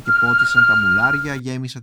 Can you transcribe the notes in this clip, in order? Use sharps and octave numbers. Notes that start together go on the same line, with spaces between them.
F6